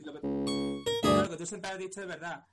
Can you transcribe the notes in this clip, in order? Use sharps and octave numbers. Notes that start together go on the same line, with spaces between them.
C#2
C#6
A#4
D2 G2 G#4 E5